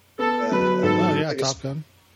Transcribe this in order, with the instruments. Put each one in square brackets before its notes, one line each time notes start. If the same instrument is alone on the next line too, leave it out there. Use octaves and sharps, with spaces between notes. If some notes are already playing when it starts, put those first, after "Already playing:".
[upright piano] B3 [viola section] A4
[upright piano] F#3 [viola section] B4
[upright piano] G#2 [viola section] A4